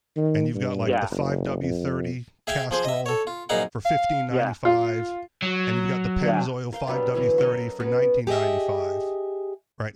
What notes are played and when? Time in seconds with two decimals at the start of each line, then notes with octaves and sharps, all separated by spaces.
0.17 D#3
0.54 G2
1.11 F#1
1.63 F2
2.47 G#4 E5 F5 G5 G#5
2.71 F3 G#4 C5
2.85 D#5 E5
3.06 A4 C#5
3.27 F4
3.49 A#1 F#2 D#4 G#4 F5 F#5
3.85 F5
4.65 F4
5.42 F#3
6.73 A#4 F5 G5
6.87 F#3 G3 B3 D4
7.14 D3 E3 F#3 C#4
7.38 F#4 A4 A#4 D#5
7.80 B3 C#4 F#4 B4
8.27 G4 G#4 B4 D#5 E5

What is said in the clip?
and you've got like Yeah. the five W thirty Castrol for fifteen ninety five, and you've got the Yeah. Pennzoil five W thirty for nineteen ninety five, right?